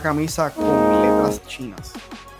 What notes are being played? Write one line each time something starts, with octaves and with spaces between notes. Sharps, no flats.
G#3 A#3 C4 D#4